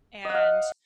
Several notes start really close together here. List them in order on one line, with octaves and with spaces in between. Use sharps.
D#5 F#5 F5